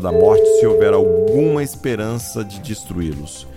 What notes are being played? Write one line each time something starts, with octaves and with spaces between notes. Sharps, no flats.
G#4 A4 E5